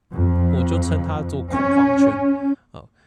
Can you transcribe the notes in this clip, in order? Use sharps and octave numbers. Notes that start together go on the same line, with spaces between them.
F2
C#4